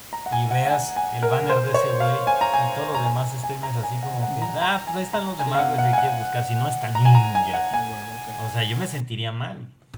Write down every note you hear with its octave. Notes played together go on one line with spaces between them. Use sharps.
A#5
F#5
G#5
F#5
F#5
G#5
G#5
A#4
C5
C#5
F5
G#5
A#5
G#5
A#5
G#5
G#5
A#5
G#5
F#5
F#5
A#5
A#5
G#5
A#5
G#5
F5
F#5
F#5
G#5
F#5
A#5
G#5
A#5
G#5
F#5
G#5